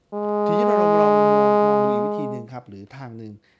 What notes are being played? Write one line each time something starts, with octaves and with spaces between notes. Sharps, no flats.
G#3